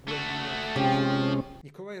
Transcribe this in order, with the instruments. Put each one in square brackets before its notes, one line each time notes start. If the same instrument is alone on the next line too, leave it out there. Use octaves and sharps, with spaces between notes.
[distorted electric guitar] A3 F#4
[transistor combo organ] C3 G#3 C#4 [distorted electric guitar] F3 [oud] G4